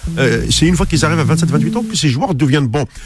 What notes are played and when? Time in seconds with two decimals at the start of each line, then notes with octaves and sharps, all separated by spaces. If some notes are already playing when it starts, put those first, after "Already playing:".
0.07 E3
0.37 A#1
0.66 A#1
0.96 A2
1.25 E3
1.55 A3